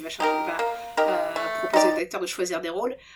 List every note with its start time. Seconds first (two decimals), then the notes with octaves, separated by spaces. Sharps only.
0.20 D#4 G4 A#4
0.59 A#3
0.97 D#4 G4 A#4
1.36 A3
1.73 D#4 G4 D5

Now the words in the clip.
va, chercher, va euh, proposer aux acteurs de choisir des rôles.